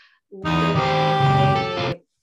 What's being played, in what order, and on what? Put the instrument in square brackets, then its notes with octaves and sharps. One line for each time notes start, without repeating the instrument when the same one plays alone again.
[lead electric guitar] E2 [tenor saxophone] D#4
[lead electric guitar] D#3 C5 [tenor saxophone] G4
[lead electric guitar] C#2 F#2
A4
C2 F4